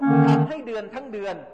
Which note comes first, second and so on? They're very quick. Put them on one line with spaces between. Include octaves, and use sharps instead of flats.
C#4 A#3 D#3 D3